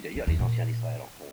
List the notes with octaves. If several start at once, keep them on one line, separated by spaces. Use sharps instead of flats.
D#3
E2
A#2